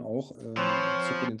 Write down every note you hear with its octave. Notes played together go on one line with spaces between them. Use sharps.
F3 C4 B4 C#5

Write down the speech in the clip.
auch ähm, Zucker, den